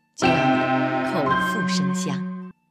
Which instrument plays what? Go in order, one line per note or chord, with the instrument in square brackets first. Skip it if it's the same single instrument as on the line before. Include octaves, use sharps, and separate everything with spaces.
[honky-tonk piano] C3 G5 E7 [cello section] D#4 F4
[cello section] F#3 [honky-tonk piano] C6 G6